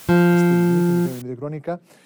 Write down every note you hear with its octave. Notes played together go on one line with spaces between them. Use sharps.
F3